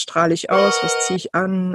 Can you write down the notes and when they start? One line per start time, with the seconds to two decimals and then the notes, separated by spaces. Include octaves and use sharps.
0.52 A#4 B4 D#5 F#5 C#6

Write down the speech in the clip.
strahle ich aus, was ziehe ich an.